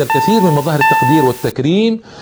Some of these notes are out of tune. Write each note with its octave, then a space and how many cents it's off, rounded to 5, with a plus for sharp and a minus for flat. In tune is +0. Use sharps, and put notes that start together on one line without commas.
A5 +25
A5 +15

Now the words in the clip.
الكثير من مظاهر التقدير والتكريم